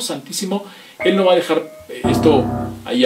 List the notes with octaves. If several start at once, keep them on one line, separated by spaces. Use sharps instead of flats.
D#5 C7 C#7
C2 G2 B2 A#3 E4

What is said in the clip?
santísimo, Él no va a dejar esto ahí